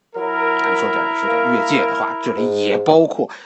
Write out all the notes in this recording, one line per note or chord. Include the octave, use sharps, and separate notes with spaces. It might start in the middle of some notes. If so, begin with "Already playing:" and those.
F#3 E4 A#4
A#3
G#2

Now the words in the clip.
咱们说点说点越界的话，这里也包括